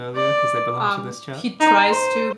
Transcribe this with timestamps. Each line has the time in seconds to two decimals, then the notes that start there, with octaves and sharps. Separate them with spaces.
0.16 D5
1.60 D#4
1.89 C5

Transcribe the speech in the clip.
earlier because they belong Um, to this chap? he tries to,